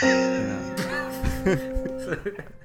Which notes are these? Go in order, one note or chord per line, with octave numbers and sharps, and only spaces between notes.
F#3 C4 A#4 A#6